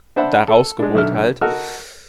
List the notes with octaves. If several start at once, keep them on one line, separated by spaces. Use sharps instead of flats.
D4 C5 E5 F#5 A5 B5
A4
G#3 D4
B1 D3 E5 F6
F#4 A4 A#4 D#5 E6 F6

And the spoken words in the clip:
da rausgeholt halt.